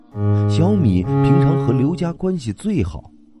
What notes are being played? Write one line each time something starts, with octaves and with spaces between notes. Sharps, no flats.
G#2
C#3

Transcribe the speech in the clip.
小米平常和刘家关系最好，